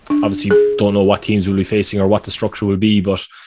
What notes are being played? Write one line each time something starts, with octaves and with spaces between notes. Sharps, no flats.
D4
G#4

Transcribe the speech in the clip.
obviously, don't know what teams we'll be facing or what the structure will be, but